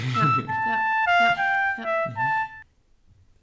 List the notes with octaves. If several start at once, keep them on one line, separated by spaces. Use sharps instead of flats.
E6
A5
F5
G5
E5
A5